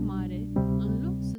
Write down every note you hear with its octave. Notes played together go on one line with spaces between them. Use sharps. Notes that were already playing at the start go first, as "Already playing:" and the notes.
Already playing: C2 B2 G3 D4
D2 C3 G3 C4